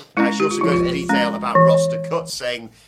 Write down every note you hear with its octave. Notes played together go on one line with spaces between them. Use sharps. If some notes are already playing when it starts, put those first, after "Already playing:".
G#3 C#4 E4
G4
F4
F3 E4
F4
G#3 C#4
E3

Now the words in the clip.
Uh, she also goes into detail about roster cuts, saying,